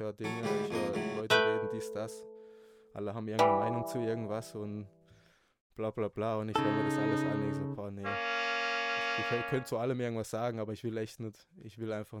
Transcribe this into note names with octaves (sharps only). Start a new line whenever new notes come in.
F#3 C#4 A4
D2 G#2 G3 G4 B4
F2 F3 A#3 D#5
C#2 A2 F#3
A3 B4 G5
E3 G3
C#3 D#4 A4
A#3 C#4